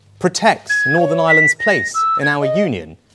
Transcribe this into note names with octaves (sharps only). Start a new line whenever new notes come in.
G#6
C#5
B6
A#6
E6
G#6
D#5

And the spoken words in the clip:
Protects Northern Ireland's place in our union,